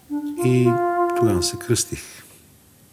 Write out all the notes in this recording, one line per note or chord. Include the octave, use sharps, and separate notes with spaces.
D4
F4
F4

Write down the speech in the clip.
и тогава се кръстих.